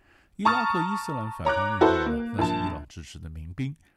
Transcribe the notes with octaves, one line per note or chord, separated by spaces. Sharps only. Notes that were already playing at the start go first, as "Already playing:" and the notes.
A5 A#5 C#6 D#6 F6 A6
C#5 A#5 D6 F#6
E4 F#4 A4 B4 C5
A#3
A#1 A5